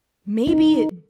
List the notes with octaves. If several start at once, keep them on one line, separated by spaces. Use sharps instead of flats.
D#4